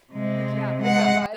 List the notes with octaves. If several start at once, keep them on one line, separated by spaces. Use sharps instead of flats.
C3 G#3
G#3 F#5